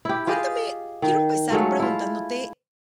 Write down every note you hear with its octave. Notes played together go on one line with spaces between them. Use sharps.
E4 G4
F4 G4 G#4 D#5
D#3
F#3 G#3 A3 F4
E4 F4